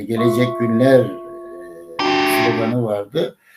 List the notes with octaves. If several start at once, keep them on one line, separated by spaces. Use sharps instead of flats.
F4 E5 C#6
A3 D4 F#4 G4 G5